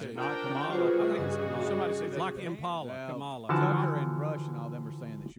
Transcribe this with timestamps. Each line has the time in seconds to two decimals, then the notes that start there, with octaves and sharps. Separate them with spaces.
0.16 D4 F4 A#4 C5 G5
0.70 G3 F4 F#4 G#4 B4 C5
1.18 G2 C#3 D#5
3.49 D3 E3 F3 F#4 A5